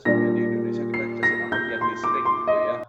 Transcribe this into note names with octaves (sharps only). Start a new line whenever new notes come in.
A#2 G3 D4 A#6
C7
A#6
G6
C6
D6
C6
D#5